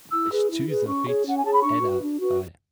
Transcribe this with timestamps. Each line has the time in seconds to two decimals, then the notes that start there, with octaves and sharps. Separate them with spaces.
0.11 E4 E6
0.30 G#4 B4
0.49 E4
0.68 G#4 B4
0.87 C#4 C#6
1.06 G#4 C#5
1.25 C#4 F#5
1.36 G#5
1.43 G#4 C#5 A5
1.53 B5
1.63 D4 C#6
1.82 F#4 B4
2.00 D4
2.19 F#4 B4